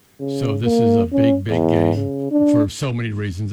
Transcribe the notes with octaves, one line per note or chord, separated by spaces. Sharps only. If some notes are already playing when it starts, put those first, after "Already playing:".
C#3
A#3
C#4
E2
C#3
D4